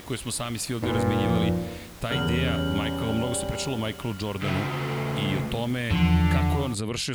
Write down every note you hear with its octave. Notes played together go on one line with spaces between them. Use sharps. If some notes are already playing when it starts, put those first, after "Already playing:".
F#1 A#2 D#4 B4
D#1 F#2 F3
E2 C#3 G3 C#4 A#4 F6 F#7
C#2 A3
E2 D3 F3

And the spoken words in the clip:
koje smo sami svi ovde razmenjivali. Ta ideja, Michael, mnogo se pričalo o Michaelu Jordanu i o tome kako je on završio